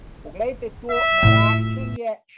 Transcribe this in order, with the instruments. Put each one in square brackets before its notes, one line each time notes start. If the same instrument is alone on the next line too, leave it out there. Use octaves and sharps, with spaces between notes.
[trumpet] E5
[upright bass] A2 F4